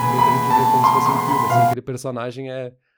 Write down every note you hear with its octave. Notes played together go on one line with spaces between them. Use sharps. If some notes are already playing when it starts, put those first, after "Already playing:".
Already playing: B2 G#5 B5
B5
A5
C6
C6
B5
B2 F5